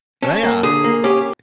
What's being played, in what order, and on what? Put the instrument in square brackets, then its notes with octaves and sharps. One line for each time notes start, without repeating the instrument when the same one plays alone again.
[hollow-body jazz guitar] C#4 [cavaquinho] A4
[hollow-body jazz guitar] A#3
[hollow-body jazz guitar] D3 [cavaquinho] G#4
[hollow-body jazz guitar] A#3
[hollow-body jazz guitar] C#4 [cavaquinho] G4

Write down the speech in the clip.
naja,